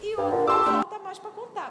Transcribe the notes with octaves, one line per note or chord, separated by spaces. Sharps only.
G2
A#2 D3
G3 A5 C6 D6 E6
A3 D4 G4